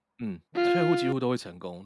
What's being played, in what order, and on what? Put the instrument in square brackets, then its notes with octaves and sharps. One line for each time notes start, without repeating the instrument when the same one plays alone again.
[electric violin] F4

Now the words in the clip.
嗯，退货几乎都会成功。